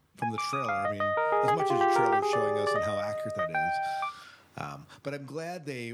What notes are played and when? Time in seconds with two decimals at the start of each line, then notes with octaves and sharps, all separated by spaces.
0.22 G#5
0.38 D6
0.53 D#6
0.69 F5
0.85 D#5
1.00 D#5
1.17 A#4
1.32 G#4
1.48 G#4
1.60 G4
1.70 F4
1.81 G4
1.96 A#4
2.12 G4
2.22 G#4
2.33 D5
2.67 D5
2.76 D#5
3.39 D#5
3.55 G5
4.02 D6